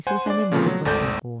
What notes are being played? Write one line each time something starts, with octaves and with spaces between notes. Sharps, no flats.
C5 F#5 G#5
D4 D5
A#2 C#3 F3 A3 B3 C4
F#3
G#1 D2 A4 D5 G6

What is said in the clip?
소산을 먹을 것이라고